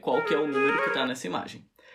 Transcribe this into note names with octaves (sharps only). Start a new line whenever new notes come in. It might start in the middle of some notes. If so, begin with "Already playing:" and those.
A#4
G#4
G#4
A#4
C#5
A#4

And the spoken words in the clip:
qual que é o número que está nessa imagem.